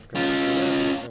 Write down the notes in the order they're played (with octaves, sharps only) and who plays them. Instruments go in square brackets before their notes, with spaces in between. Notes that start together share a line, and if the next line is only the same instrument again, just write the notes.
[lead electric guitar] C#4 F4